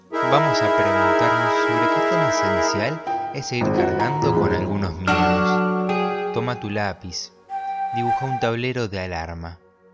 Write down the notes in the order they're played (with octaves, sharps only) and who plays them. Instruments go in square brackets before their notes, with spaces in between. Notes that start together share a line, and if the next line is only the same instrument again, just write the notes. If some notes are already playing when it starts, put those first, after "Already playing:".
[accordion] D#4 E4 G#4 A#4 E5
[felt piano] G5
G#1
F#4
A#5
E2
F1
[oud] F#3 F#4 A4 [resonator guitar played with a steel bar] D4 [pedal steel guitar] F6
[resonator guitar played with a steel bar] G#4 [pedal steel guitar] G5
[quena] G5